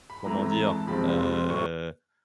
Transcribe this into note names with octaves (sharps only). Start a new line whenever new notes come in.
B5
G#2 E3 A3 C4 A#5
A#5
A5
F2 C3 F3 G#3 C4 B5
C6
A2 F#3 A3 C#6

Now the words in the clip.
comment dire, euh,